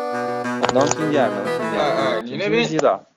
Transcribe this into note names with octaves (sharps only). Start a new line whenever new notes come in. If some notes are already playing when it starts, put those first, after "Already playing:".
Already playing: B3 D4
B2
B2
B2
B2
B2
B2
G#3 B3
B2
G#3
B2
E3 B3
E3 A3
G#3
E3
F3 A3
A2